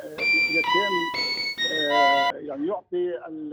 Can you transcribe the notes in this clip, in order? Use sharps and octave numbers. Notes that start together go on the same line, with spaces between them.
D7
B5
C#7
A#6
F5 B5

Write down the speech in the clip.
يتم يعني يعطي